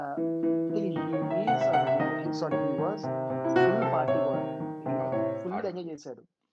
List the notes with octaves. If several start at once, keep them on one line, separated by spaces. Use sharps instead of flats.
E3
E3
E3
D#3 D#4
C#5
D#3
E5
C3 F#5
E5
C3 F#5
E5
D#3 D#5
D#3
D#3 C#5
D#3
C3
C3
E4
C3 F#4
C3 A4
C3 C#5
D#3
D#3
C3
A2 C#5